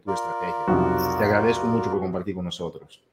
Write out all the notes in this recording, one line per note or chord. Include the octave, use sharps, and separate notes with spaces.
F4 A#4 D5
B1 F2 C3 F#4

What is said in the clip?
tu estrategia. Te agradezco mucho por compartir con nosotros.